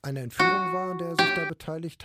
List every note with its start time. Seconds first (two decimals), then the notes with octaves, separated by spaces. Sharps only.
0.39 F#4
1.19 G4